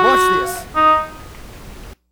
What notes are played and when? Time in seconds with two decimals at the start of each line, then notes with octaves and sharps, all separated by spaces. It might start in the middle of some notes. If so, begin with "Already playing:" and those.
Already playing: F#4
0.75 D#4